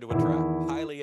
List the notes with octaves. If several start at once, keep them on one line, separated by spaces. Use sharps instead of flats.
E2 D#3 E4